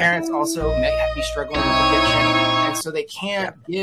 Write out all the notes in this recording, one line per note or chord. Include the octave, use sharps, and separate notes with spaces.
E4
A#1 D#5
C2 C4 D#4 E4 C#5 C#6 D#7
A#2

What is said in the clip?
parents also may be struggling with addiction and so they can't yeah.